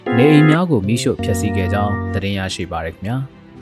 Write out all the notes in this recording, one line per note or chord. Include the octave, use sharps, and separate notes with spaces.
B3 C4 F4 G#4
C3
F#2 A#3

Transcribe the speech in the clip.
နေအိမ်များကိုမိရှို့ဖျက်ဆီးခဲ့ကြောင်းသတင်းရရှိပါရခင်ဗျာ။